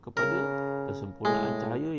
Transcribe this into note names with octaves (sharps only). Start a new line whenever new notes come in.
C#3 A#4
A2 G#3